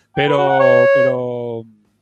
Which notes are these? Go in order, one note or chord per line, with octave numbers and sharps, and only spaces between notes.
G5
B4
F#4
F#5
C#5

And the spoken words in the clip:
Pero, pero